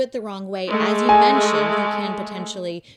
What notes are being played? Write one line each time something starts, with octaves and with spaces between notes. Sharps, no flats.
G#3 A3
G#5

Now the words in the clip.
it the wrong way, as you mentioned, you can potentially